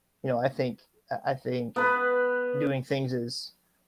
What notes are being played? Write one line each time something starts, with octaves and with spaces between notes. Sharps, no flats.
B3 B4